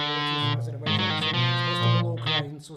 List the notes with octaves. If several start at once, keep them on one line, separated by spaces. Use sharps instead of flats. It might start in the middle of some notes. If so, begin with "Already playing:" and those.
Already playing: D3
A#2
G#2 D#3
F#3
D#3
D#3
B2 F3
A#2
D#3